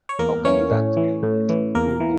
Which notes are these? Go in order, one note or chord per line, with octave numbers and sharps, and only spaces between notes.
C#5
E2 A#3 A#4
E3 C#4 C#5
A2
E3
A2
E3
E2 A#3 A#4
E3